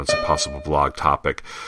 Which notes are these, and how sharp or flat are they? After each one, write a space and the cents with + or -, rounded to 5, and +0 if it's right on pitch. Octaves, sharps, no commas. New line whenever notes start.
D#5 -45